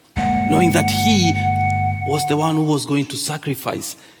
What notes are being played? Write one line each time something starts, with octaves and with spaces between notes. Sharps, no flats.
G1 G#3 A#3 F#5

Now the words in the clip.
knowing that he was the one who was going to sacrifice